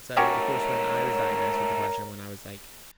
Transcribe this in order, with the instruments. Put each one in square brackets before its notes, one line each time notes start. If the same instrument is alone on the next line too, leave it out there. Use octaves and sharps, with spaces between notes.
[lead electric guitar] G#2 A3 [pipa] C#4 F#4 G4 [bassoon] A#4 [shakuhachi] C#5